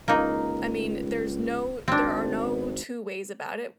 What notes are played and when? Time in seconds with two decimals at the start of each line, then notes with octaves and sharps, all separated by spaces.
0.08 C#2 A#3 D#4
1.88 G#1 C4 D4